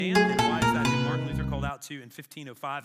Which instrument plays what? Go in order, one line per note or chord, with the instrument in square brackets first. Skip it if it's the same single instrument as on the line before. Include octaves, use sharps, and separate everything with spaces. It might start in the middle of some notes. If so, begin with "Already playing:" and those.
Already playing: [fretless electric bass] F#3
[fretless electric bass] A3 [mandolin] G#4
[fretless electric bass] A#2 [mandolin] A4
[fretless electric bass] A#2 [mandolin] A#4
[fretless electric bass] C3 [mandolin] B4
[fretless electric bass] D#3
C2